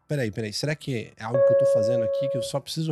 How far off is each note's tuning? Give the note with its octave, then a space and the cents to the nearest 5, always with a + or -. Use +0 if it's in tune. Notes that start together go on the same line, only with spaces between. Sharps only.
C#5 -5